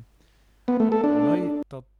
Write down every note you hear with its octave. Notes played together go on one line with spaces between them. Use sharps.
B3
A3
A4
D4